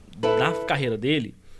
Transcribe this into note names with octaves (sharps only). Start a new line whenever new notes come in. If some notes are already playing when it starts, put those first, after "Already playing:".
E4 A4 B4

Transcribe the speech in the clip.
da carreira dele,